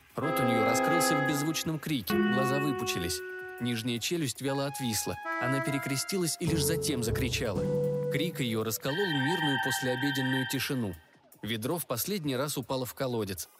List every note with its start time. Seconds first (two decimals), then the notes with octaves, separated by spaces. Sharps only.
0.22 E3 F3 C4 E4 G#4
2.10 G#3 F4 F#4
4.48 G#5
5.25 E4
5.66 F5
6.47 F2 C#3 F#3 A4
7.09 C2 G2 B2
7.56 D3 F#3 G3 B4
8.88 G5 A5 A#5 G6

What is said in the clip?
Рот у нее раскрылся в беззвучном крике, глаза выпучились. Нижняя челюсть вяло отвисла. Она перекрестилась и лишь затем закричала. Крик ее расколол мирную послеобеденную тишину. Ведро в последний раз упало в колодец.